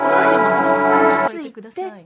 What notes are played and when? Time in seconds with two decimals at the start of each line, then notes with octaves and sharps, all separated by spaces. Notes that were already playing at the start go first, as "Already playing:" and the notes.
Already playing: G2 D3 F#3 C#4 E4
0.10 B4
0.89 A4